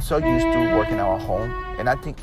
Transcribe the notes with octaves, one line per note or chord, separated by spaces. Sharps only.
E4
F#4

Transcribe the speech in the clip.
so used to working out at home and i think